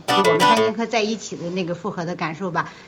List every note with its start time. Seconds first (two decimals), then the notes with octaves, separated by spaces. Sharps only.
0.08 G3 B3 D4
0.25 A2
0.40 G3 B3 D4
0.57 A2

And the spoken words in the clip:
给我们三剑客在一起的那个复合的感受吧。